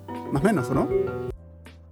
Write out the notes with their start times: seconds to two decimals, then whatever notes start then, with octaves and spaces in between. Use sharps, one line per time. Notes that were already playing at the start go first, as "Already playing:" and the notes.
0.08 B3 E4
0.25 D3 F4
0.41 B3 F4
0.57 B2 B4
0.74 B2 A4
0.90 F#3 G4
1.07 B2 B4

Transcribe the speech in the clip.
más o menos, ¿o no?